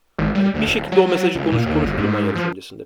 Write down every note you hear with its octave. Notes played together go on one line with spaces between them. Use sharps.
G#1
G3
D2
D1
F#3
F#3
C#2
A#2
D#2
G1
G#2
F3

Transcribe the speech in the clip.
Yani bir şekilde o mesajı konuş konuşurdum ben yarış öncesinde.